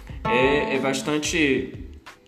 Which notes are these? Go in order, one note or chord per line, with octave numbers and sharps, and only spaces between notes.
A3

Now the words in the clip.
é, é bastante